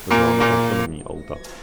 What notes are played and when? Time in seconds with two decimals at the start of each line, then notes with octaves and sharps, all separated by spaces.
0.11 A#2 A#3
0.40 A#2 A#3